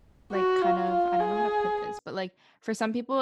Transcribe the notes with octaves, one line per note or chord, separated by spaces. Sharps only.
F#4
F4
F4
G#4